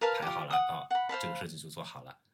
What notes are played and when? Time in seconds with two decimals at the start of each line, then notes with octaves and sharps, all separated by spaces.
0.01 A#4 B4 F5 A5
0.22 F4 G4
0.50 F#5 D#6
0.91 F#5 B5
1.09 C5 F5 A5 B5